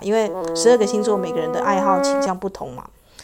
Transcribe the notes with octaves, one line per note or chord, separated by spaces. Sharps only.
E3
F#3
E3
B3
C#4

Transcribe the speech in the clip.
因为十二个星座每个人的爱好倾向不同嘛，